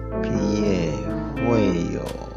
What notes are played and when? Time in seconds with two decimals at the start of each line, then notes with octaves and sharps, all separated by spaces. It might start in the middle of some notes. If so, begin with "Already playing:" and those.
0.12 F#3 A3
0.35 G#2
0.58 D#3 A3 E4
0.81 G#2
1.05 D#3 A3 E4
1.28 C#3
1.50 G#3 D#4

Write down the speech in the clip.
霹雳夜会有。